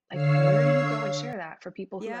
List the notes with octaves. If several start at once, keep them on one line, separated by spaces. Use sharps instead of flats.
D3 C#5 F5 E6 C7